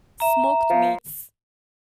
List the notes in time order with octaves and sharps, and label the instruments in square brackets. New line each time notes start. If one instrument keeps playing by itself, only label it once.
[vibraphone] E5 A#5
[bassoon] F3